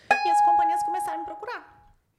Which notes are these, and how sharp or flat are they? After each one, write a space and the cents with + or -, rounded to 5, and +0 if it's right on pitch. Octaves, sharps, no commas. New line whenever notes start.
G#5 -5